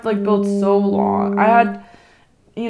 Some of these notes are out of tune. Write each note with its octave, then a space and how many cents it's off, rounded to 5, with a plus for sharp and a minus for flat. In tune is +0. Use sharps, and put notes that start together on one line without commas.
G3 +40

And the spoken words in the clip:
like built so long. I had you